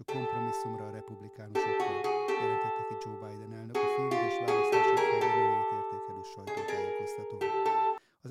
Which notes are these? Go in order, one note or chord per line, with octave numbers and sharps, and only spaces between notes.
G4 A4
G4 A4
F#4 G#4
F#4 G#4
G4 A4
F#4 G#4
F4 G4
F#4 G#4
G4 A4
G#4 A#4
G4 A4
G#4
A4
G#4 A#4
G4 A4
G4 A4